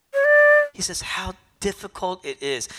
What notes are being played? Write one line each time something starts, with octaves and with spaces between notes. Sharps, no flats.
C#5
D5